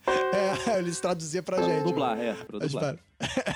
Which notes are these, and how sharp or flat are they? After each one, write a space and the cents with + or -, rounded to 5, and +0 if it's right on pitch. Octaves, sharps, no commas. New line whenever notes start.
F#4 +30 C5 +0
C4 +0 A4 -20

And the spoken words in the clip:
É, eles traduziam pra gente. dublar, mano. é, pra dublar.